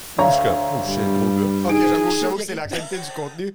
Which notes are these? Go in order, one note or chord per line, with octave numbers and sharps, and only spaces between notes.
D2 C#5 D5 F5 A#5
G2 G3
D#4 G#4 D7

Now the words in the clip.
fou, je suis comme, oh shit, gros gars. Ok, j'avoue que c'est la qualité du contenu.